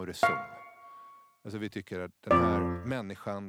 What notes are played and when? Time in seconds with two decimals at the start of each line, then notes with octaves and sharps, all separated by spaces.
0.23 F5 C#6
2.31 F2 D5